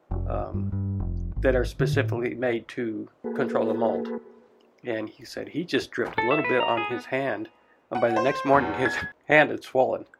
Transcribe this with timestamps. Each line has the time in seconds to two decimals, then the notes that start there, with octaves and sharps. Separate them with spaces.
0.11 F1
0.54 G2
0.72 G2
1.00 F1
1.36 G#1
1.79 D3
1.93 A2
3.24 A#3 F#4 G#4 A4 B4
6.18 A4
6.31 E5
6.44 B4
6.60 A#5
6.77 G#4
6.91 B3
7.95 F#5
8.16 C5
8.53 E2
8.85 G#6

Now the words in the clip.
um, that are specifically made to control the mold. And he said he just dripped a little bit on his hand, and by the next morning, his hand had swollen.